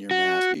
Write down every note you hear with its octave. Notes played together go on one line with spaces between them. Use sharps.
F#4